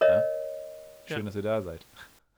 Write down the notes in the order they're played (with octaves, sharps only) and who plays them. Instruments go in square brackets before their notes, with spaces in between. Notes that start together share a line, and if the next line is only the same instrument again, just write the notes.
[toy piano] A#4 C#5 D#5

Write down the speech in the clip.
Ja? Schön, Ja. dass ihr da seid.